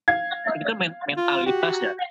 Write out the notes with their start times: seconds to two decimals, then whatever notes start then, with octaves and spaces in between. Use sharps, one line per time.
0.08 F5 G#6
1.17 F4
1.46 F#4 G4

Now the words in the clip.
ini kan mentalitas ya